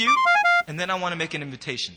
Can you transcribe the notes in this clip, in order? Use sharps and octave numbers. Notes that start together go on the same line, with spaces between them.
D6
C6
F5
G#5
F5